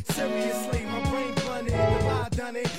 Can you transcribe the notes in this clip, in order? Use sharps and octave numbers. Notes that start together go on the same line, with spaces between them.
A3 B3 F#4 D#5
G#2 C#4 G#5 C#6
C#5
A2 G3 E4 G#4 A4 E5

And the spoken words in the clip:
Seriously, my brain blunted, the lie done it.